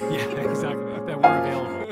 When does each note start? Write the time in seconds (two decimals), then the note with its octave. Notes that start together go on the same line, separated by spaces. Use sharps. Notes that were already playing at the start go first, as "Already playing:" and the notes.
Already playing: A#2 G#3 C#4 G#4 C5 C#5
0.44 A#2 G#3 C#4
1.23 F#2 F3 A#3 F4 F5 G#5